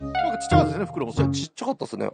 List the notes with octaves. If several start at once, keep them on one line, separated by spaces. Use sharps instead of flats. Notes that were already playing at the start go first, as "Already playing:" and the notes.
Already playing: C#2 C#3 D#5
F#5
F5
F2 C3 D#3 F5
F#2 C#3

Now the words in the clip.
なんかちっちゃかったですね、袋もちっちゃちっちゃかったですね。